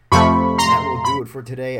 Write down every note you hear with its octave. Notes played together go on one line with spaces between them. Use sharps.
F2 C3 F3 A3 B5 C#6
A#5 C6
B5